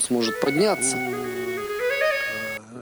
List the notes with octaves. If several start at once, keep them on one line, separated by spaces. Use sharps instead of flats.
A4
B4
F#5
E5
F#5
F#5
F#4
G#4
F#4
F#4
F#4
G#4
G#4
B4
C#5
D#5
C#5